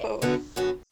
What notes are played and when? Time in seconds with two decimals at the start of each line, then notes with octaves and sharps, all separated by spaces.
0.22 F#2 D3 B3 F#4
0.56 F#2 D3 B3 F#4